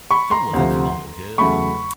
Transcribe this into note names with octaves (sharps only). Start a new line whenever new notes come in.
B5 C#6
A#5 C6
D2 C3 F3
E2 C#3 F#3 A3 B5 C#6